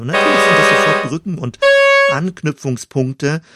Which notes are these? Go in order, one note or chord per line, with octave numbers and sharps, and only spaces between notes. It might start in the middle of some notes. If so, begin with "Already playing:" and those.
G3 G#3 B3 G4 C#5 D#5
C#5